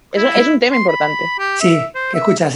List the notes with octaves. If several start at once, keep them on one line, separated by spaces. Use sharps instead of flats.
E4
C6
B5
G4
E5
C5
E5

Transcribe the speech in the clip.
Es, es un tema importante. Sí, ¿qué escuchas?